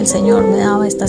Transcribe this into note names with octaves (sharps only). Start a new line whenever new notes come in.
C#5
A#4
A4
G3 G4